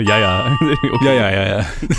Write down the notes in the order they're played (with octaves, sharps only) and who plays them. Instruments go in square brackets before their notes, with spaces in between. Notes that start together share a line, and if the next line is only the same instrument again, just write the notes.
[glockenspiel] A5 D6 A#6 F7 F#7
A#5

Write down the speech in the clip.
Ja, ja. Okay. Ja, ja, ja, ja.